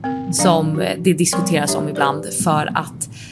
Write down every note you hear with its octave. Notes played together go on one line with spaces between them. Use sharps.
C4 A#4
D#3 F#3 D4 D5 F5 A#5
F#4
F3 G3 C4 A#4 C#6
D4 E4 G4 C#5 E5
G4 B4 C5 D5